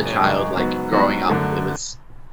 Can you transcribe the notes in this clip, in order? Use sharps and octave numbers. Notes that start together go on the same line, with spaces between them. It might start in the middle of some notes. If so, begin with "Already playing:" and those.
Already playing: G#1 F#2 C#3 G#3
G#1 F#2 C#3 G#3
G#2 F#3 B3 F#4
G#2 F#3 B3 F#4
F#2 D3 A3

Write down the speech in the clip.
As a yeah. child, like growing up, it was,